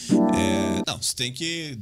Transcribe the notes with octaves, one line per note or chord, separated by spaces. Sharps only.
F#3 G3 A#3 D4 E4 G4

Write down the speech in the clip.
é, não, você tem que.